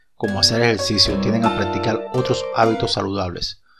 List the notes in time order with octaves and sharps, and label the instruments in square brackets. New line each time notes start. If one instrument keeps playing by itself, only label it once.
[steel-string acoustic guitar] D#2 F#4 [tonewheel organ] B3 D5 G#6
[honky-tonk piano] C#5
[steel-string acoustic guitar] F2 C3 E3 [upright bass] G3 E4 [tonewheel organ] A#4 D5 E5
[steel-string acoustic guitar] D#4 F4 F#5 [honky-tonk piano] A5 E6
[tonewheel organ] A#4 D6 [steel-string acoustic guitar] C5 D5
[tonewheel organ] C4 [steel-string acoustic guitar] A#4 B4 [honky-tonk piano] F5